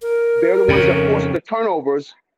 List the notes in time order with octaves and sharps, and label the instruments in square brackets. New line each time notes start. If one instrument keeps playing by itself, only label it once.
[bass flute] A#4
[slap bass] F2 C#3